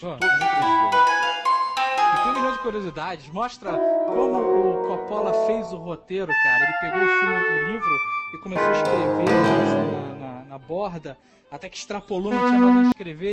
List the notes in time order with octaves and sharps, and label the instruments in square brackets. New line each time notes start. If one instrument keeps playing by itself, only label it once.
[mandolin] F#5
G4
E4
B4
G#5
F5
C6
C4
G#4
D#5
C5
[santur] D#4 E4 F#4
F#3 A#4
A#3 F#4 A#4 C5
B4
A3 D#5
[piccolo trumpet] A5
F5
F#4
A4
D6
[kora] D#3 F4 B4 [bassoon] G#3
[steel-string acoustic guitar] F2 [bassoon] G#2
[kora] A2 D3 B3 [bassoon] F3 [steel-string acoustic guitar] E4 B4
[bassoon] F#2 [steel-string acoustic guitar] G3 G#3 D4 [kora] G5
[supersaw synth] B3